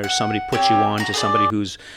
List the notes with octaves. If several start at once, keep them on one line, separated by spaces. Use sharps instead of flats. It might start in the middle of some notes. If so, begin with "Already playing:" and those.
F#5
C4 G4 C#5
F#4 A#5
G#4 B4 D5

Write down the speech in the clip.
or somebody puts you on to somebody who's